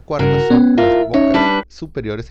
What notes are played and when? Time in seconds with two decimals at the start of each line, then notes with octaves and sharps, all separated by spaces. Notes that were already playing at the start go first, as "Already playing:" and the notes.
0.19 G#1 G2 C#3 F#4 A#4
0.50 B3 C#4
0.78 D2 F4 A#4 E5
1.14 C#4 D#4 C#5 E5
1.34 G3 D4 B4